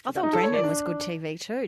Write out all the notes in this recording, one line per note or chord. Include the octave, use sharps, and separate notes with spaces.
D#4
A4
C#5
D5
D4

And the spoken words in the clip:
I thought Brendan was good TV too.